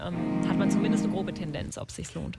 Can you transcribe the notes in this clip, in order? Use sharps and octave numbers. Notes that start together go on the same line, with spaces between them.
C3 D#3 F3 G#3 A#3